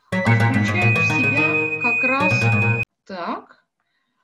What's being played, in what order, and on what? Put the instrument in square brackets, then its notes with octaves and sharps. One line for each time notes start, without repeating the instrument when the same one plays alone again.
[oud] F#3 [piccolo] B6
[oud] A#2 [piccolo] C#7
[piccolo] B6
[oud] A#2
[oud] G#2 [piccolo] B6
[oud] G#2
[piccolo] D#7
[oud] A#2
E3
D#3
C#3
D#3
[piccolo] D#7
[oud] F#3 [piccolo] D#7
[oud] B2
A#2
G#2
A#2